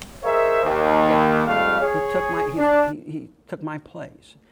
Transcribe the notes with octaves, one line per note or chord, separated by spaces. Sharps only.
G#4 A#4 C5 C#5 D#5 E5
D#2
F2 G#2 F3 G3 A3 F5
G#4 C#5
D4